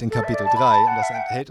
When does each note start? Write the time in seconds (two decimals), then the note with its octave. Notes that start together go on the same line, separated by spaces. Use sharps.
0.10 A4
0.24 E5
0.33 D5
0.44 A5
0.56 B5
0.72 A5
0.87 F#5
1.02 E5
1.14 G5
1.18 F#5